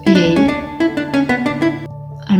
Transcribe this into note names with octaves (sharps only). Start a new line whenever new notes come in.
E4
D4
C#4
D4
E4
D4
C#4
B3
D4
E4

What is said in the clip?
eh, al